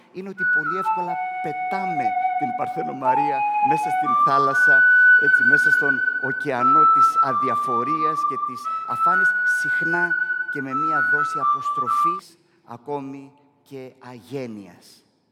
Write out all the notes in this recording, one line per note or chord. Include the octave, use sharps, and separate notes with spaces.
F#6
F#6
E6
A5
F#5
A5
G#5
F#5
D6
D6
F#6
E6
D6
E6
E6
F#6
F#6
E6
F#6
E6
D6
D6
E6
D6